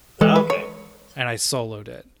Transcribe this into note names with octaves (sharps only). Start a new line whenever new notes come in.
E3 G#3 A4
B4
C#5